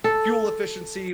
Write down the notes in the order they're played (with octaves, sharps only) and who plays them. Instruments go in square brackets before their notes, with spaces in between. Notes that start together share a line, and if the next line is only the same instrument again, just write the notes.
[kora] A4